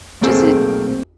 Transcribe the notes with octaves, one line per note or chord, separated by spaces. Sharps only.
B1 A3 A#3 C4 G#4 A4